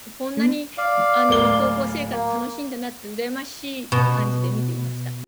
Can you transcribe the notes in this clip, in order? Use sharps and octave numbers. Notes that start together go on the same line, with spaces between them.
D5 F5
D1 A#3 G7
A#3
B2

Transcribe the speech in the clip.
こんなに、うん、あの高校生活楽しんだなって羨ましい感じで見ていました。